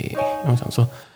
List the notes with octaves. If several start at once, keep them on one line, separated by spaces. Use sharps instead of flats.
D#4 C#5 G#5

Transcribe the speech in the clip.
因为我想说